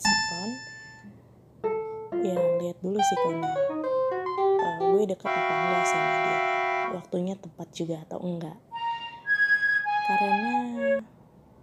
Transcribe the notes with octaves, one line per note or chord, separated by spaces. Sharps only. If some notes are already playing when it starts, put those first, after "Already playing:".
A5
A4
F4
C5
G5
B4
E4
F#5
C#5
D#4
C5
F#4
C6
G4
A5
G4
F#4 E5 F5 G5 B5 C#6
A#5
G#6
G#5
C#5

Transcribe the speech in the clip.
sikon? Ya lihat dulu sikonnya. Uh, gue deket apa enggak sama dia waktunya tepat juga atau enggak. Karena